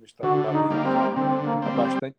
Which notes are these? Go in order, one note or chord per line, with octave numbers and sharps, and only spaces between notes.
D3 F#4
D#4
G3 A#3
C4
D3 C4
A#3
G3 C4